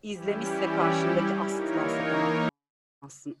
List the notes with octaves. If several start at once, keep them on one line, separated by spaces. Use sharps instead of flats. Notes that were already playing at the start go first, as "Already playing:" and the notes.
E3 G3 C#4 E4 G4
E3 A#3 D#4 A#4 C#5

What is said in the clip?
izlemişse karşındaki asla satamazsın